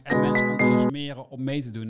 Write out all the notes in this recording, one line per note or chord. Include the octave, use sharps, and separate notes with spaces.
B2 G#3 B3 A#6
B6
B2 G#3 B3 C7